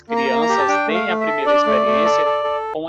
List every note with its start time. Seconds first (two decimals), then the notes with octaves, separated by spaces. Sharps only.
0.10 A#3
0.16 A#5
0.29 A#3
0.42 A#5
0.49 G4
0.59 A5
0.68 D4 G5
0.88 A3
0.94 F5
1.07 A3
1.20 E5
1.27 A4
1.46 D4 D5
1.67 A3
1.86 A3
2.05 A4
2.26 A4
2.44 A4